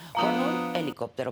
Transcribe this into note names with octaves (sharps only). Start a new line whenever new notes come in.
F3 B3 D4 F5 A#5 D#6